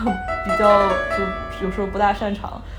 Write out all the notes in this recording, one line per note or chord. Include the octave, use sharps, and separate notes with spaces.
F#5
E5
E5
E5
D5
D5
C#5
E5